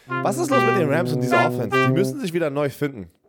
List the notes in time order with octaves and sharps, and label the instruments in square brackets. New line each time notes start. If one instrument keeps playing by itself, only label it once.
[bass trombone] C3 [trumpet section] F4
[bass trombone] B2 [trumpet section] G4
[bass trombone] B2
[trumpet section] F4
[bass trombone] C3 [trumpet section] G4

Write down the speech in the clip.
Was ist los mit den Rams und dieser Offense? Die müssen sich wieder neu finden.